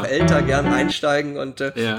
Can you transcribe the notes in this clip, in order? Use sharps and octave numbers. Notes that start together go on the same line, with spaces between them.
F2 E3 F#3
C2
F#3 D4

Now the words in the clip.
auch älter gern einsteigen und äh, ja.